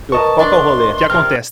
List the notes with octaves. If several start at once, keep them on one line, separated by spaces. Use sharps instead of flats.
A#4 B4 D#5 A5 C#6
D4 D5 E5 C6
C3 A#4 F6